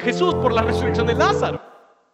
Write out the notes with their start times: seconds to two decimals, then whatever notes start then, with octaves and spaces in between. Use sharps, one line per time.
0.02 F3 A4
0.30 F1
0.58 F2
0.88 D3
1.16 D4 A4
1.30 B4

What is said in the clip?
Jesús por la resurrección de Lázaro.